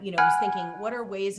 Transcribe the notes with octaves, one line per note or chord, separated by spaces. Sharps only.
F#5 G#5 B5 F6 F#6 G#6